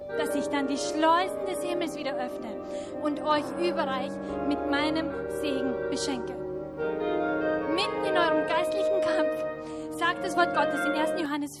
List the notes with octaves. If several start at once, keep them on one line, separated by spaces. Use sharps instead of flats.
D#3 G#3 C#4 G4 A#4
G4 A#4
F4 G#4
D#4 G4
G2 F3 C4 D#4
G2 D#3 G3 C#4
F4 G#4
D#3 G3 C#4 G4 A#4
F2 D#3 G#3 D#4 G4 A#4
F4 G#4
C#5 F5
C5 D#5
A#4 C#5
G#4 C5
C5 D#5
C5 D#5
D#3 A#3 D#4 C5 D#5
G2 F3 A#3 D#4 C#5 F5
C#5 F5
C5 D#5
C#5 F5
C5 D#5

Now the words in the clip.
dass ich dann die Schleusen des Himmels wieder öffne und euch überreich mit meinem Segen beschenke. Mitten in eurem geistlichen Kampf sagt das Wort Gottes in 1. Johannes